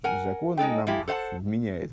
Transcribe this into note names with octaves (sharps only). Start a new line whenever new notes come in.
A#4 F#5 G#5
G#3 D#4 A4 G5
F3 G#3 E4 G4
A4 C5 F5 F#5 A5